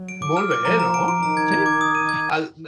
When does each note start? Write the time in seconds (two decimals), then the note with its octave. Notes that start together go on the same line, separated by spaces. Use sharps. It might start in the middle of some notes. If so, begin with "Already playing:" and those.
Already playing: F#3
0.09 D7
0.22 D6
0.37 F6
0.51 D6
0.65 F3 A#5
0.80 A#5
0.94 D7
1.08 D7
1.23 D#3 A#5
1.37 G#6
1.52 G#6
1.66 D6
1.81 D#6
1.95 D#7
2.09 G#6